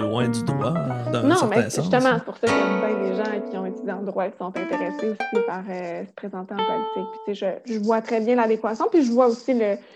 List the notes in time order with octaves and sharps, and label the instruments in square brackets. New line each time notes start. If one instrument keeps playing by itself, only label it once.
[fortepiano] D5
A#3
C#3
D#6
E5
F#5
D#4
[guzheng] A3 B3 C#4 A#4
[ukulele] E4
D4
D5
G5
A#4
[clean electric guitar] A4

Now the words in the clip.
loin du droit, hein, dans non, un certain mais justement, c'est pour ça qu'il y a bien des gens qui ont étudié en droit et qui sont intéressés aussi par se présenter en politique. Puis, je, je vois très bien l'adéquation, puis je vois aussi le,